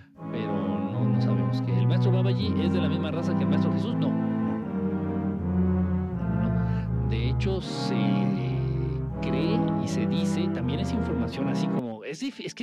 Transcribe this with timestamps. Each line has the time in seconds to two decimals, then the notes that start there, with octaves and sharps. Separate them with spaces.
0.17 G#2 E3 G#3 C#4
0.92 B2 G#3 C4
1.66 B2 F#3 B3
2.41 F#2 D#3 G3 C4
3.15 G#2 E3 G3 C4
3.90 A2 E3 A3 C4
4.64 F#2 D#3 G3 A#3
5.39 F2 D3 F#3
6.13 C2 A#2 F3 A3
6.88 C#2 B2 G#3
7.62 C3 D#3 G3 A#3 C#4
8.37 C2 C3 D#3
9.12 G#2 E3 G#3 C#4
9.86 G2 E3 G3
10.61 E2 C3 F3 A#3
11.35 C3 E3 G3 A#3 C#4